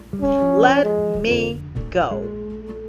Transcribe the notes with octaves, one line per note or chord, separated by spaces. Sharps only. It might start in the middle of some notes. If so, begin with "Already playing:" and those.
C#4
G#3
F2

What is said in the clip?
Let me go.